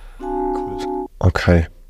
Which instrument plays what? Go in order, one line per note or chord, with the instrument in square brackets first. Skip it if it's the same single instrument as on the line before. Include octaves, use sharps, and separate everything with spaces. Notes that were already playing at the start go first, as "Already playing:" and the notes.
[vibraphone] C4 D4 F#4 F5 G#5 A5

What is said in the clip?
Cool. Okay.